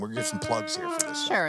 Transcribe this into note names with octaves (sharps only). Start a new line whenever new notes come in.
D#4
D4
D#4
F#4
F4
E4
D#4
D4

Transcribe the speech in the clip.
We're gonna give some plugs here for this sure.